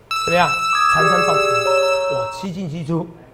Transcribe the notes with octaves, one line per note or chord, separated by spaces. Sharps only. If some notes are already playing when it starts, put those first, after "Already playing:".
E6
D6 D#6 G#6
G4 G#4 D5
C#5 A#5